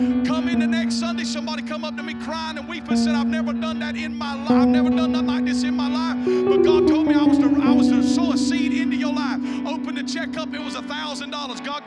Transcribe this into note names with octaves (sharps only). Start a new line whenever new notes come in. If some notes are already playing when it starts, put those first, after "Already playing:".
Already playing: B3 C4
A#3
A#3
B3
F#4
G4
F4
F#4
D#4
D4
C#4
B3